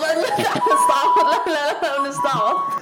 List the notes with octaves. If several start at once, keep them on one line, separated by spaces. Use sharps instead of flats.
D#5
E5
G#5
B5
C#6
B5
C#6
B5
C#6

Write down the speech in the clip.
لا هنستعوض. لا لا لا هنستعوض.